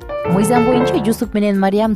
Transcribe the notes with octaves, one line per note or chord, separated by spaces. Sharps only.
D5
F1 E2 C3 A4
A4
A4
D2 D3 F3 G#3 A4
C5